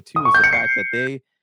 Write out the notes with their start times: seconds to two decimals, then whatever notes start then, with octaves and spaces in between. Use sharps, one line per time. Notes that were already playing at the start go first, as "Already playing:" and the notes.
0.16 D#6
0.25 C#6
0.34 G6
0.44 C#7
0.53 C7